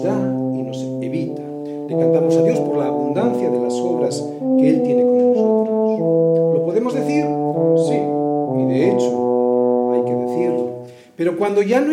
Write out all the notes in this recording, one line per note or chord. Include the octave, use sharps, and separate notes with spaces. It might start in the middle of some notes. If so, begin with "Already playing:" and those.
Already playing: C3
C3
D3
E3
E3
D3
B2
D3
C4
B3
A3
A3
E3
D3
E3
D3
C3
B2
B2
B2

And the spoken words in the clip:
da y nos evita. Le cantamos a Dios por la abundancia de las obras que Él tiene con nosotros. ¿Lo podemos decir? Sí, y de hecho hay que decirlo. Pero cuando ya no